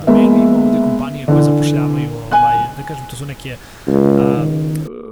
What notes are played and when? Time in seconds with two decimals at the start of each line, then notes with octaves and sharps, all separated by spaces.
0.07 G#3 A#3 B3 E5
1.28 D3 E3
2.31 G#5 F#6
3.87 C#2
4.37 D#3